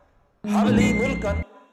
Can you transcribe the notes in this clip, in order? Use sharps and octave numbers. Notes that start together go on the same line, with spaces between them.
G#3
A#2 G#3 C4 C#4 D#4 A4
A#1 C7
E2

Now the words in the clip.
حبلی ملکن